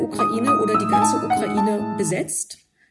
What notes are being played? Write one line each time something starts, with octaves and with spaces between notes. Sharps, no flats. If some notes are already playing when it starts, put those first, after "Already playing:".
Already playing: D#4
G#3
D#6
A2
D#6
D#4
A2 E6
D#4 G#5
A5
D#4
F#5
G#3
G#3 A5
A2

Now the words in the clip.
Ukraine oder die ganze Ukraine besetzt